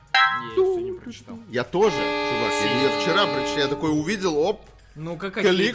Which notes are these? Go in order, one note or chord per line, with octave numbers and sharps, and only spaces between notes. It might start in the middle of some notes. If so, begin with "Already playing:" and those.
G5 A#5 C6 E6 G#6 B6
D4 G#4